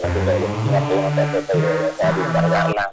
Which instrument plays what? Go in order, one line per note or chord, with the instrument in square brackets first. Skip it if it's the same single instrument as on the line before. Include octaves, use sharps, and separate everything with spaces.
[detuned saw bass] F2
F#2
G2
G#2
A2
C#3
D3
D#3
E3
D#3
E3
E3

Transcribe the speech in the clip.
la tienda de la esquina por una tarjeta y regresar Sí, y cargarla,